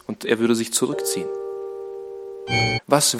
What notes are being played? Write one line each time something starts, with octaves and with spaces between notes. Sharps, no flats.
G4 A#4 D5
B1 A#2 G5 C#7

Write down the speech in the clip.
Und er würde sich zurückziehen. Was